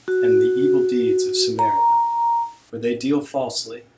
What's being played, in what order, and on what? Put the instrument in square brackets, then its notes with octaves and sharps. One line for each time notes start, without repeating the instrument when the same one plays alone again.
[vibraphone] F#4
A#5